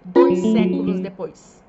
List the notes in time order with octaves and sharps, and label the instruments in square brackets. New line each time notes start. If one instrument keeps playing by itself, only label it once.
[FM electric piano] C#4 [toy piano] F4
[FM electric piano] F#3
A3
F#3
C#4
F#3